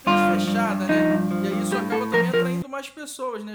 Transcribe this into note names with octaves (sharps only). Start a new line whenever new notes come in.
G2 F4
F3
G2
G2
F3 D#4
G2
F3
G2
A2 G4
A2 A4
F3 A#4
F3 A#4